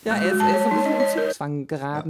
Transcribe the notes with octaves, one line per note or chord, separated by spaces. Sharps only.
G#3
F#4
A5
C#5
D#4
D#5
C#5
A#4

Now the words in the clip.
Ja, er ist, er ist so ein bisschen in Zugzwang geraten.